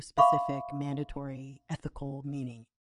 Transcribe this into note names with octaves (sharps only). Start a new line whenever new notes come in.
E5 F5 B5 C#6 D6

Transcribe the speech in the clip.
specific mandatory ethical meaning.